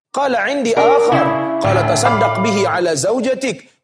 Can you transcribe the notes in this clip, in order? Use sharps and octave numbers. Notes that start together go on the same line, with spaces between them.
D4 A#4
C#3 E4
D2 A2
F5 B5 D6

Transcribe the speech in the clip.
qala indi akhar. Qala tasaddaq bihi ala zawjatik.